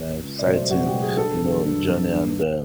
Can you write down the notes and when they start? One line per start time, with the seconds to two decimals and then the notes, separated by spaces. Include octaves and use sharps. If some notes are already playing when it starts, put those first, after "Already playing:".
0.23 C#2
0.39 D5
0.46 B2 F#3 A3
0.55 C5
0.70 C#2 F#4
0.86 G4
0.94 B2 F#3 A3
1.02 G#4
1.17 G2 A4
1.42 D3 F#3
1.65 G2
1.89 D3 F#3
2.12 G2